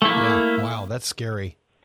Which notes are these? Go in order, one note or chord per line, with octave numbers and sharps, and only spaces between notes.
A3 A#3 E4